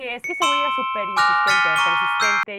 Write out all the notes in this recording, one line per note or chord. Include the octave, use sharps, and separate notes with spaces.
C#7
C6 E6 D7 E7 G7
G#5 D6 F6 F#6 A#6 F7
F6 A6 B6 C#7 D#7 G7
A#5 C#6 D#7 G7
E6 G6 C7 D7